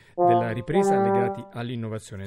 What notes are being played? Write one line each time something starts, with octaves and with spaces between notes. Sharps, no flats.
F3
G3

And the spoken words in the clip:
della ripresa legati all'innovazione?